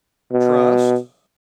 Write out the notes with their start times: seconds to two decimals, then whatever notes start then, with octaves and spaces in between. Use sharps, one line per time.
0.33 B2